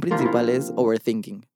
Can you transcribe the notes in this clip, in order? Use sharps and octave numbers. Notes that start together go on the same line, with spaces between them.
C3 F3 A#3 D4 F4
E4
F4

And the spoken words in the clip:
principal es overthinking.